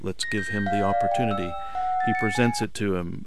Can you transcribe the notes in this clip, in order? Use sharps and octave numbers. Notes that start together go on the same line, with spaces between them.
A#6
G6
F5
D5
G5
E6
F#5
A6
C#7
G#5